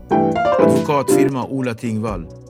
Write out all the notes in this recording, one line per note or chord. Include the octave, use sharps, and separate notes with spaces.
G2 E3 A3 G5
F5
D5
C5
G2 E3 A3 B4
C3 G3 D4 F4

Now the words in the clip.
Advokatfirma Ola Tingvall.